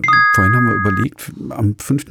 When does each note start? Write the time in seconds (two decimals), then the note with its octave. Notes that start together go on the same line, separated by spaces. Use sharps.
0.04 C7
0.08 D#6
0.13 G#6